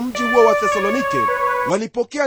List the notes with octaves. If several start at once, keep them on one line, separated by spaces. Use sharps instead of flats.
D5
C#5
B4
C#5
B4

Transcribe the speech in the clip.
mji huo wa thesalonike walipokea